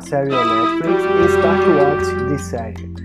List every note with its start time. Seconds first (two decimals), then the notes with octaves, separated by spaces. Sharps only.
0.31 E4 D#6
0.87 G3 F#4 G4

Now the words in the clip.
series on Netflix and start to watch this series.